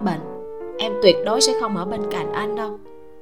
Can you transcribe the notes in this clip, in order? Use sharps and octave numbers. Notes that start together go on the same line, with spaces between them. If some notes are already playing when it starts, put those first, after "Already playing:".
Already playing: C#3 F#3 B3
A4
B4
A4
D#3 F#3 A3 G#4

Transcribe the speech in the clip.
bệnh, em tuyệt đối sẽ không ở bên cạnh anh đâu.